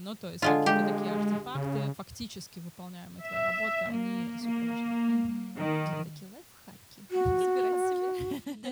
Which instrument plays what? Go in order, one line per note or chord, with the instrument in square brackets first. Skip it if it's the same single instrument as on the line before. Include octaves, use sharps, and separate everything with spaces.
[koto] D3 G#3 F4
[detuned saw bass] G#3 [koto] G4
[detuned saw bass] C#3
[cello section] E5
A#3
A#3
D#3
[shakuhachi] F#4